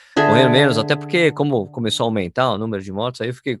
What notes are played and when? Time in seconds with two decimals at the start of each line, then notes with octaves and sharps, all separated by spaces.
0.17 D3 G#4 E5